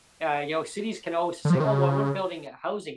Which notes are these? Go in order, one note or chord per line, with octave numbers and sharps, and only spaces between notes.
D3
F3
C3
D#3
C#3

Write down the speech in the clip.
Uh, you know, cities can always say, "Oh, well, we're building housing.